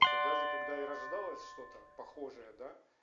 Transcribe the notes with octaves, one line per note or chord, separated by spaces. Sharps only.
D5 F#5 C6